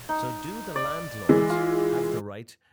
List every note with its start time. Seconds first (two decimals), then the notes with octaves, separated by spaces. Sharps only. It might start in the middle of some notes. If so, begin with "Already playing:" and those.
0.09 D#4
0.76 D5
1.29 E3 G#3
1.50 F4